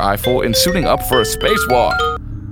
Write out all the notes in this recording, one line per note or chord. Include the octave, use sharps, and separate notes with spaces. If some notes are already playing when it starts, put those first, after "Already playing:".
C5 C7
C5
A#6
F#5
A4 A6
A4
D#6
F6
F#5
F6
A#4 D#6